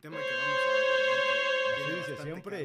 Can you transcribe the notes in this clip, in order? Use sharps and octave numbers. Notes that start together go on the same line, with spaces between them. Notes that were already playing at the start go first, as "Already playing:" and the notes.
C5 C#5